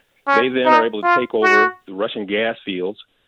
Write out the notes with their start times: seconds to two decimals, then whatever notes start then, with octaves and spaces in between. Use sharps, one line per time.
0.28 C#4
0.66 D#4
1.04 F4
1.42 F#4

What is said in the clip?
They then are able to take over the Russian gas fields.